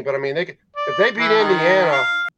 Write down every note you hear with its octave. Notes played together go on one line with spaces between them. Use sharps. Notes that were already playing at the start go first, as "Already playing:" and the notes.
D5
E3
D#3
F5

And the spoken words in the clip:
But I mean, they could, if they beat Indiana,